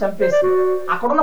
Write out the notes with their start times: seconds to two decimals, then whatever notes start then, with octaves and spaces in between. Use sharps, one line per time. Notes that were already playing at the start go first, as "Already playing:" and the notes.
0.21 C5
0.32 D5
0.43 F#4